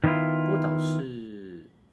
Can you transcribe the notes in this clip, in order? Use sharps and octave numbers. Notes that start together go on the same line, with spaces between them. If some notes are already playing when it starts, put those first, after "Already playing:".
D#3 F#3 B3 E4 F4